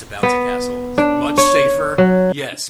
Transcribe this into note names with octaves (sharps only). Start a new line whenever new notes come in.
B3
D4
C#5
F#3